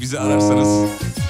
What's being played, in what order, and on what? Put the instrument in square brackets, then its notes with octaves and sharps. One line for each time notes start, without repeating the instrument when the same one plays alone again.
[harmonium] G#2